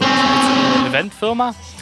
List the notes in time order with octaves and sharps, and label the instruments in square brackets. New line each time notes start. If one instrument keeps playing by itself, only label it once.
[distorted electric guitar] C4 C#4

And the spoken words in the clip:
Und ich als äh, Eventfirma